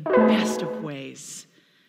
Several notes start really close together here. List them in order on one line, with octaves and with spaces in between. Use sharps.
D#4 F#4 B4 A3 G#4